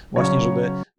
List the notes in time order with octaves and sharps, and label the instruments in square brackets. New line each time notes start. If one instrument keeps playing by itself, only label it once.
[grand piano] C#3 F#3 C#4 C#5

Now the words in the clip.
właśnie, żeby